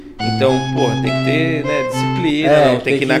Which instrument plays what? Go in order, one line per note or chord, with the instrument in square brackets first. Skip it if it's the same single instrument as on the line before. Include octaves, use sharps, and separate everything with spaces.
[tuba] A2 [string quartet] F#5
[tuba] C3 [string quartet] G#5
[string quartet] G#5
E5
C5
[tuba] C3 [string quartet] A4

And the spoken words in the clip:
Então, porra, tem que ter né, disciplina, É, não, tem, tem que ir que na